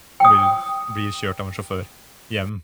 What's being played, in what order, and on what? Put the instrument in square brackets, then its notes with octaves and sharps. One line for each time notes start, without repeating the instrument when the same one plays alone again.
[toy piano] G5 D#6